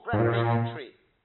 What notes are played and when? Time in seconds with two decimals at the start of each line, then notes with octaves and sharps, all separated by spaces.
0.13 G#2
0.19 A#2